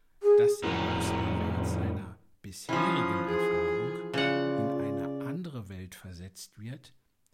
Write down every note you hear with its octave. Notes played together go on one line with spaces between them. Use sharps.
G#4
F2 A2 E4 F#4 A#4
E3 F3 C#4 C5 D#6
G#4
C#3 F4 D5 F#5